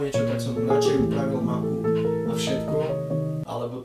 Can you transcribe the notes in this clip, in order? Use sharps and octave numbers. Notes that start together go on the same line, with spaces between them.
A#2 C#5
A#2 A4
G#4
G4
A2 E3
A2 E3
A4
A2 E3 A4
A#4
A2 E3 A#4
D#5
C3 D#3 D#5
C#5
C3 D#3 C#5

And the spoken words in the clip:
niečo, tak som radšej upravil mapu a všetko, alebo